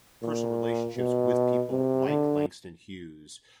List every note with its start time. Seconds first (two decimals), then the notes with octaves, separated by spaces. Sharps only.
0.23 A#2
0.97 B2
1.71 C3
2.07 D3